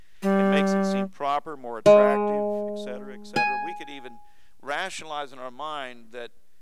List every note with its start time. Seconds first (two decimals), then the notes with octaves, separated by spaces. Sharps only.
0.23 G3
1.86 G#3
3.36 G#5